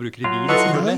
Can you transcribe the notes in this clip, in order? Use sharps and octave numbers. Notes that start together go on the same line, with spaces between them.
F#3 F4
E4 A4 B4 D#5 F#5 C#6